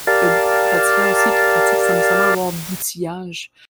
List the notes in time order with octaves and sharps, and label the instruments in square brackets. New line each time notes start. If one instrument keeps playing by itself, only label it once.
[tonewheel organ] G4 A#4 D5 F5 A5